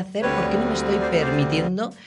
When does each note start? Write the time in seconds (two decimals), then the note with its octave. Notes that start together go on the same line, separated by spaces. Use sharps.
0.22 D2 D3 G3 C4 B4 C#5
1.01 C5 D5
1.21 C5 D5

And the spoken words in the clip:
hacer, ¿por qué no me estoy permitiendo